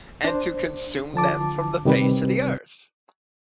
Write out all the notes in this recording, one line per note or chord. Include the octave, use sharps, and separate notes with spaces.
D4 C5
D3 F3 A5 D6
C3 D#3 G3 C4 B4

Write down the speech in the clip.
and to consume them from the face of the earth?